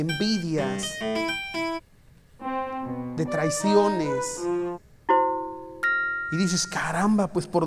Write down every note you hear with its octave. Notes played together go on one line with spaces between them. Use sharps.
G5
G2
D#5
A2
E4
G5
E4
C4
B2
D5
D#4
B4
F3
E4 F#4 C5
F6 A#6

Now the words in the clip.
envidias, de traiciones. Y dices, caramba, pues ¿por